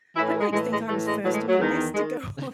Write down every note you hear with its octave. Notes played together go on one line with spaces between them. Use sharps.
A2 E3 E4
E4
G#3
A2 E3 G#3
G#3
A2 E3 A3
G#3
A2 E3 F#3
G#3
F#3
E2 D#3
D#3 G#3